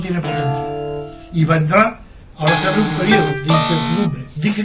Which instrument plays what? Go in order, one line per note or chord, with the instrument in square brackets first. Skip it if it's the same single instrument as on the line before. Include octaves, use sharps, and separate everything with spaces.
[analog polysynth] D3 [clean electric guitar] E4 F5
[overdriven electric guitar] D3 D#3 [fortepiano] G#5
[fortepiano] G4
[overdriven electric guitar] A#3 A5 [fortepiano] D5 D#5